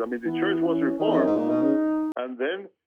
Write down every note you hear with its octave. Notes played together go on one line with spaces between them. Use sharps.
E3 B3
C#4
D#3 D#4
E2
F#2
G#2
A#2 D#4
B2
C#3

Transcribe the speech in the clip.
I mean, the church was reformed, and then